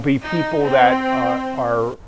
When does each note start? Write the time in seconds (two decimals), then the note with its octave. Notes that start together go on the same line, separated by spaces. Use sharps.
0.22 D#4
0.61 C4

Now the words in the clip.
be people that are, are